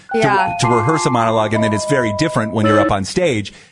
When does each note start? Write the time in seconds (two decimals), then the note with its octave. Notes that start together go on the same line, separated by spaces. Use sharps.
0.09 G5 F#6
0.37 F5 A5 D#7
0.62 F4 G#5 A5 C6 D6 C7
1.54 D#5 E5 B5
2.62 D#4 E4 C#5 E6 A6 F#7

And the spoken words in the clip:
Yeah. To, to rehearse a monologue, and then it's very different when you're up on stage